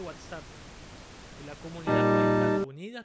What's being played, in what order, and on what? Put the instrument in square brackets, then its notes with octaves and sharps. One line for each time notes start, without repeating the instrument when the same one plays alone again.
[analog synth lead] A#2 [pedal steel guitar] G3 [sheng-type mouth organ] D#4 A5